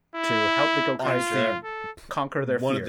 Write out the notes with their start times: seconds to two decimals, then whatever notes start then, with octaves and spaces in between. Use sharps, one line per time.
0.16 E4
1.05 F4
1.64 A4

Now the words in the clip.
to help the Gokaiger conquer their One fears.